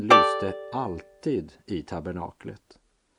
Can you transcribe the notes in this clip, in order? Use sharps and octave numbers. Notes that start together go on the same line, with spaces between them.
G4 A4 D5